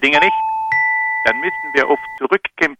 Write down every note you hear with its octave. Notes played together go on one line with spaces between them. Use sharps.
A5
B6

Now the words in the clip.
Dinge nicht, dann müssen wir oft zurückgehen